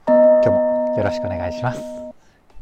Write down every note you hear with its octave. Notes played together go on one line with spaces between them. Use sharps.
B3 D#5 A#5